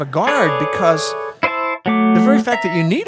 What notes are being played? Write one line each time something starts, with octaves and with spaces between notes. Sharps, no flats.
G#4 A4 B4 C#5 D5
E4 C5 D#5 E5 A5
F#3 A3 D6
E5 A#5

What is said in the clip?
a guard because the very fact that you need